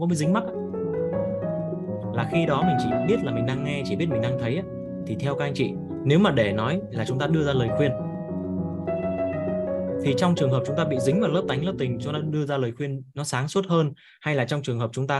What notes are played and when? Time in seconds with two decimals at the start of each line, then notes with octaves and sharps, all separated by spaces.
0.09 G#2
0.23 F#3 C#5
0.38 F#3
0.53 F#2 G#4
0.68 F#2
0.73 A4
0.83 E3
0.93 E3 B4
1.13 G#2 C#5
1.27 G#2
1.42 E3 D#5
1.58 E3
1.72 F#3
1.88 G#2
2.03 G#2
2.17 D#3
2.32 F#3 E5
2.46 E2
2.62 E2 F#5
2.77 B2
2.91 F#3 E5
3.07 C#2
3.22 C#2
3.36 B2
3.52 F#3
3.66 F#2
3.80 F#2
3.97 C#3
4.11 F#3 C#5
4.26 E2
4.40 E2
4.55 B2
4.71 F#2
4.86 F#2
5.00 E3
5.16 E3
5.30 F#3 B4
5.45 F#2
5.59 F#2 G#4
5.75 D#3
5.89 F#3 E4
6.05 D#2
6.19 D#2 G#4
6.35 D#3
6.50 F#3 C#5
6.64 G#2
6.79 G#2
6.95 D#3
7.08 F#3
7.25 D#2
7.39 D#2
7.54 D#3
7.68 G#2 D#5
7.84 G#2
7.99 E3
8.14 E3
8.28 F#2
8.44 F#2
8.58 E3
8.73 E3
8.87 F#3 E5
9.02 F#2 E5
9.18 F#2 E5
9.33 D#3 D#5
9.47 F#3 D#5
9.63 F#2 C#5
9.77 F#2
9.87 C#3 B4
10.07 G#2 B4
10.23 G#2
10.36 F#3 C#5
10.51 F#3
10.67 G#2 D#5
10.82 G#2 D#5
10.96 F#3 C#5
11.07 A4
11.12 F#3 B4
11.26 F#3 A4
11.42 C#2
11.56 C#2
11.72 B2
11.86 G#2
12.01 G#2
12.16 F#3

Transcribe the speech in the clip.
có bị dính mắc á, là khi đó mình chỉ biết là mình đang nghe chỉ biết mình đang thấy á, thì theo các anh chị nếu mà để nói là chúng ta đưa ra lời khuyên, thì trong trường hợp chúng ta bị dính vào lớp tánh, lớp tình, chúng ta đưa ra lời khuyên nó sáng suốt hơn, hay là trong trường hợp chúng ta